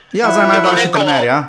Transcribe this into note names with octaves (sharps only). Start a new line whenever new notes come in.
F3 E4 E5 F#5